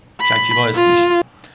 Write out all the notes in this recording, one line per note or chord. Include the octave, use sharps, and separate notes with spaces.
B5
F4